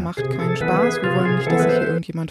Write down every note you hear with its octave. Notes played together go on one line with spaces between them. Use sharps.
C3 G#4
A4
E3 B3 B4
G#4
C3 F4
G#4
E3 B3 A4
B4
C5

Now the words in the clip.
macht keinen Spaß. Wir wollen nicht, dass sich hier irgendjemand